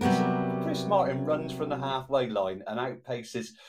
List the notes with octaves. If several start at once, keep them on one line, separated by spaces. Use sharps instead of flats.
C3 F#3 G3 B3 A#4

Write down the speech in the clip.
This Chris Martin runs from the halfway line and outpaces